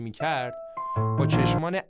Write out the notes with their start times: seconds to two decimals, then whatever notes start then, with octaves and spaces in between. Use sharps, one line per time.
0.20 E5
0.77 C6
0.96 A2
1.18 D#3
1.32 A#1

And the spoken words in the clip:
می‌کرد با چشمان